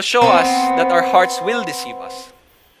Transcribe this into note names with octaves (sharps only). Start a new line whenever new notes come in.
B3 C4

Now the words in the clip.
show us that our hearts will deceive us.